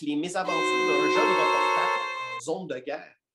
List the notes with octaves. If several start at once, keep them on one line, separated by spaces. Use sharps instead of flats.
D#4 F#4 C5
A4 A#4 C#5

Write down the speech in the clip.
les mésaventures d'un jeune reporter en zone de guerre